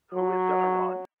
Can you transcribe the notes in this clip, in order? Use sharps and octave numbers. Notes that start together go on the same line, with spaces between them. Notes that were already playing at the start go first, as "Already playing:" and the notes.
F#3